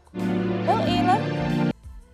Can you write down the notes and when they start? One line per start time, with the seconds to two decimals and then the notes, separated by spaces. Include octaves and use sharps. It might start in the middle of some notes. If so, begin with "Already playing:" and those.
0.12 A2 F#3 B3 D4 F4
0.60 G5 A5
1.06 D3 F3 A#3 D4 F4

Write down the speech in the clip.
Heel eerlijk,